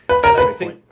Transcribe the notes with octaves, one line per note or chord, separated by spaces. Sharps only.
B4
A#4
B4